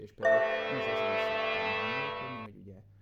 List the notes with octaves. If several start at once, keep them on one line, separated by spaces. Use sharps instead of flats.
G2 A3 C5 E5